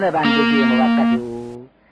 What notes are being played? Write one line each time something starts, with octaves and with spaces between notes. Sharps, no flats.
A#3 A#4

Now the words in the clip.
نه بندگی موقت او.